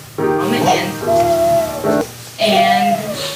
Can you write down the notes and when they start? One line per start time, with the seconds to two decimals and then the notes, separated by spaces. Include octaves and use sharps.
0.18 D#3 A#3 D#4 G4
1.01 D#2 D#3 A#3 F4
1.84 D#3 A3 D4